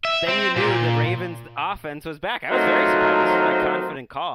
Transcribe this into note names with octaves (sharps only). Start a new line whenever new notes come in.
E5
C4
A#2
F#3 A3 C4 D#4 F4 A#4